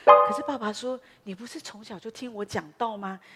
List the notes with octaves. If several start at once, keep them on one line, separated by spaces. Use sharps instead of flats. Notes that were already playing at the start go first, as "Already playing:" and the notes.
B4 D5 G#5 C6 D#6